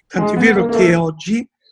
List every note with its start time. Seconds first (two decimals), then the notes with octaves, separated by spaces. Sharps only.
0.18 G#3
0.36 B3
0.55 A#3
0.69 A#3
0.73 A3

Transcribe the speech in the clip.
Tant'è vero che oggi